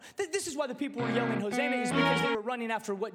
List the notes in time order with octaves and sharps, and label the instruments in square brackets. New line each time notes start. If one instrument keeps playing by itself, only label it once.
[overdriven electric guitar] C3 A#3
B3
[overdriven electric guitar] E2 [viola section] C#4 A#4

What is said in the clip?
This is why the people were yelling Hosanna, is because they were running after what